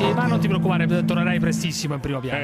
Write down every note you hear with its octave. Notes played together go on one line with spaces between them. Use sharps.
D2 A2 E3 A#5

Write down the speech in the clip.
sì, ma non ti preoccupare, tornerai prestissimo in primo piano.